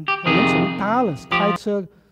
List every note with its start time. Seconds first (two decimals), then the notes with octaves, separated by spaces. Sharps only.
0.08 G4
0.26 F2 C3 D#3 G#4
1.32 F3 G4